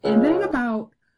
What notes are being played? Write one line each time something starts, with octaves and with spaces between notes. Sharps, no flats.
C#2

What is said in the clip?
And then about,